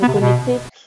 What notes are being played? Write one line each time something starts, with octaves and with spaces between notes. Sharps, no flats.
B3
C3
D3
B2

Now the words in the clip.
est connecté.